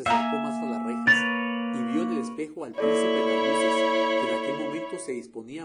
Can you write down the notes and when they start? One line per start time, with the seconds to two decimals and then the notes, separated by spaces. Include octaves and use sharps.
0.06 A#3 E5 F5 G#5 A#5
1.07 A#4 B4 C#5 A6
2.78 A#3 E4 A4 C#5 D5